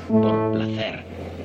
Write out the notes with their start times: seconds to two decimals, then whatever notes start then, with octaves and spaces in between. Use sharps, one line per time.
0.10 A2 A3